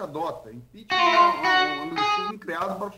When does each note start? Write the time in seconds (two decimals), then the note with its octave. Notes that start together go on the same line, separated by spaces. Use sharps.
0.91 F#4
0.99 F4
1.06 E4
1.13 F4
1.45 F#4
1.98 G#4